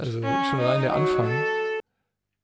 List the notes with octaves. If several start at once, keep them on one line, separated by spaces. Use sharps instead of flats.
C#4
D#4
F#3
A4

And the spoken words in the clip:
Also schon allein der Anfang.